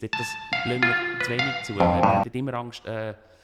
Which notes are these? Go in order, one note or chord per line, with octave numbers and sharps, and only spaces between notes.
A5
F5
F4
B4
F5
F2
G2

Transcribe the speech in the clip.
Dort, das lassen wir zu wenig zu. Wir haben dort immer Angst, äh,